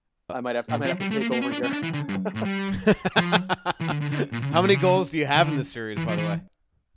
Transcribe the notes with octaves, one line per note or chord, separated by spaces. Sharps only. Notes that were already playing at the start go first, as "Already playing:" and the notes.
A#2
F3
G3
A3
A#3
A#3
C#4
D4
C#4
D4
E3
D3
G2
A2
G3
F3
E3
D3
D3
D3
A#2
C#3
A#2
A#2
C#3
D3
E3
F3
E3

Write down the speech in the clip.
i might have to, i might have to take over here How many goals do you have in this series, by the way?